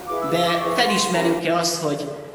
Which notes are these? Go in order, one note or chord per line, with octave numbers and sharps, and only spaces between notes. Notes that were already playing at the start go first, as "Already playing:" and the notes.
E4 G#4 B4 D6
E6
E6
D6
E4 G#4 B4 C#6
C6
C#4 E4 G4 A#4 A#5